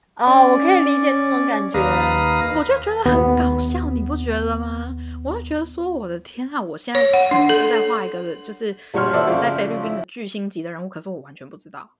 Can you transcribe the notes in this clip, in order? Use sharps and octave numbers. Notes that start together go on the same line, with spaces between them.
C#4 D5
D#2 B4 F5 A#5 D#6
D#2 B3
C#5
F#5
D4
A4
A#1 G3 F#4 C#5 C6 F6
A4 C5 D5 E5
F2 C#3
E4